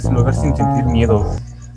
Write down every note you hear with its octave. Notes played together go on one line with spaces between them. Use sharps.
A1
D2
C#3
D#2
G#2
E1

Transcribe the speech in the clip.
ese lugar sin sentir miedo, güey.